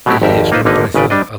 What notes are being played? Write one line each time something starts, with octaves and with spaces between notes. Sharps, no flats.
B2 F#3 A3 C4 E4 G4
G#1 F2 G4 A#4 E5
A#3 D#4 F4 B4 C5
G#1 D3 A#3 D#4 B4 D#5
G#1 C#3 B4 D5 G5
G3 D4 D#5